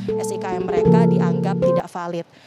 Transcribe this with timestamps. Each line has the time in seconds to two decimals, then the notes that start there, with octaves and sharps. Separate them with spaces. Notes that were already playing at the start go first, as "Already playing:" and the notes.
Already playing: A#2 G3 A#3
0.09 A4
0.52 F#4
0.60 G4
0.69 G#4
0.77 A4
0.85 C#3 F3 A#3 A#4
1.62 C5